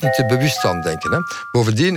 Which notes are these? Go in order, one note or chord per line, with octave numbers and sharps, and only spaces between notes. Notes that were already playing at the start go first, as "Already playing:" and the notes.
C5 E5 G5 A#6
F#5 D#6 G#6
D6 F6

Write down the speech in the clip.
niet te bewust aan denken. Hè. Bovendien